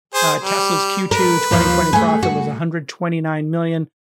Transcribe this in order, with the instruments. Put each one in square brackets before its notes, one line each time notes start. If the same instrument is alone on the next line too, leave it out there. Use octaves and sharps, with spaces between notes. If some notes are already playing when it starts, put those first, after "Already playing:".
[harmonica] G#4 C5
G3
[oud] A#4 [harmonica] B4
[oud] D#2 D#3 F3
A3 G#4
F#4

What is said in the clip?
Uh, Tesla's Q2 2020 profit was 129 million